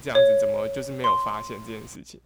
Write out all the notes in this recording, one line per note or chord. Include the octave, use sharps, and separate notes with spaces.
C#5
C6